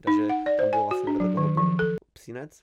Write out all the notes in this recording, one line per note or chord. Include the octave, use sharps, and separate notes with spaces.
D#4
F#5
D5
C5
G#5
F#4
D4
F#3
D#3
F3
A4